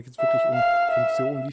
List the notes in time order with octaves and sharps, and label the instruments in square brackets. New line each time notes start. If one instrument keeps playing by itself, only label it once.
[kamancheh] E5
F5
E5